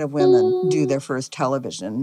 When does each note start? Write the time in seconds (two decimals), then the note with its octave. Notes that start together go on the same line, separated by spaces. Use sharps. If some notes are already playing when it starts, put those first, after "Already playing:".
0.20 F#4